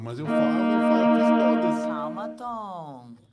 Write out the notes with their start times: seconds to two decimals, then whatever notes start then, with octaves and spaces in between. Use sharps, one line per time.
0.25 A#3 D#4